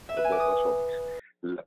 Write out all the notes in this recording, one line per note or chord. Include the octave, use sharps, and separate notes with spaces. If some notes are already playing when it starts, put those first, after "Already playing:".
E5
B4
G#5
D6
D#6